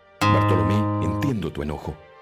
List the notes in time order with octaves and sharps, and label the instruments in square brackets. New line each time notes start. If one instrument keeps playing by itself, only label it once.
[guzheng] G#2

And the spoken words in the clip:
Bartolomé, entiendo tu enojo,